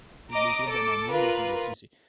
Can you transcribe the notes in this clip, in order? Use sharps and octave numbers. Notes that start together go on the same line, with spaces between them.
D#5 A#5 D6 D7
A4 D6
F4 A#4 B4